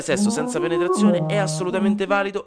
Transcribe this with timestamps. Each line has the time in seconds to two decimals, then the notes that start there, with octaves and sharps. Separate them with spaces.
0.09 F#3
0.17 G#3
0.25 A#3
0.35 C#4
0.39 B3
0.55 F4
0.70 F4
0.86 F#4
0.95 G#3
1.05 F3
1.16 D#3
1.68 A#3
1.76 G#3
2.06 C#4